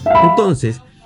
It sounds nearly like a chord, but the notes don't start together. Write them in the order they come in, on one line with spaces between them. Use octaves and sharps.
E5 F5 B5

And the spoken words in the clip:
Entonces,